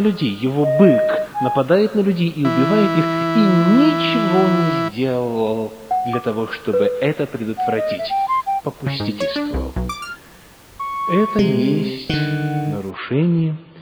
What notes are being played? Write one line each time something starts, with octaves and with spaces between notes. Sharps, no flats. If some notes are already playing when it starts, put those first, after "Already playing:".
D#5
G#5
E3 E4
F#5
D6
B4
F#5
D#5
E5
G5
C6
G5
C#3
G#2
C#5
D4
C2
B1
D6
F6
C#6
C3 G#3
D3 D#3 F#5